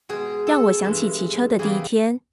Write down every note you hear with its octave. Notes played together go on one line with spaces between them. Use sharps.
B2 G#3 G#4
A4
G2 E3 G#3
E2 C#3 E3 G3 A#3 G#4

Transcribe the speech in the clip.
让我想起骑车的第一天。